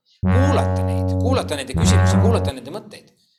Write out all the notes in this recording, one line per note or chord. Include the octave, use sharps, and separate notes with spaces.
F#2
E2
F#2
G2
F#2